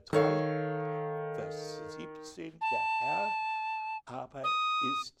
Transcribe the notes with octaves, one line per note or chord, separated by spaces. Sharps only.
D#3 A4 C#5 F5
A5
D#6